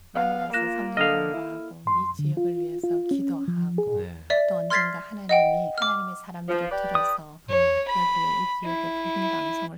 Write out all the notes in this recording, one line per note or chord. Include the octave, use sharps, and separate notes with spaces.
B3 F5
A#3 F4 F#6 A#6 E7
D3 A4 D#5 F5 F6
E4
C6
D3
F4
F4
C#4
F3
G#4
D5 E5
C6 F6 G#6 A6 B6 C7
D#5 F#5 G5
D6 F6
F3
G4 B4 D5
D#6
C#5
B5
E4